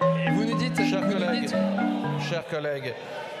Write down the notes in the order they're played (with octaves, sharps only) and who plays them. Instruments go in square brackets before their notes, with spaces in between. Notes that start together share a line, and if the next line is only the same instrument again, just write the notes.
[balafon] E3 C#5
B3 D4
E3
B3 D4
G3 D5
A#3 D4
G3 C#5
A#3 D4
D3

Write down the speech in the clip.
Et vous nous dites. Chers collègues, chers collègues.